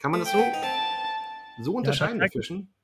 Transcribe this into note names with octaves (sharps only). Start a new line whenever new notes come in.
A3
G5
C4
B3
D#4
C4 A5